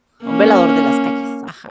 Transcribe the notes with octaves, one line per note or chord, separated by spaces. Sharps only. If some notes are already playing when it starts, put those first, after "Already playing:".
A#3 C#4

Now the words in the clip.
Un velador de las calles. Ajá.